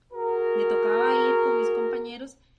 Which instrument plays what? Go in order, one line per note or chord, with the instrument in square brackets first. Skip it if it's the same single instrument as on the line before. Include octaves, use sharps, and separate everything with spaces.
[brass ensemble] F#4 G#4 A#4